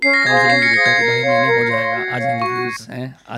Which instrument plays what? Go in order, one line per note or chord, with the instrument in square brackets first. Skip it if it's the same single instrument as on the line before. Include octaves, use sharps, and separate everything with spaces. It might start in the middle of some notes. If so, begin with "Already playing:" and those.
[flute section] C#4 [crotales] C7
[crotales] A#6
[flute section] G#4 C5 F5 [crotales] G#6
[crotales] A#6
[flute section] C#4 [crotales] C7
[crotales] A#6 C#7
[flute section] G#4 C5 F5 [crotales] A#6
[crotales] G#6
[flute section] A#4
C#5 F5 C6
A#4
C#5 F5 C6
F#4
C#5 F5 G#5
[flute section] F#4 [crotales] C#6